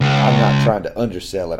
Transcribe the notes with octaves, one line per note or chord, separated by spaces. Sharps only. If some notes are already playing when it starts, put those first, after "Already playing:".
C#2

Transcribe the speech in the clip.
I'm not trying to undersell it.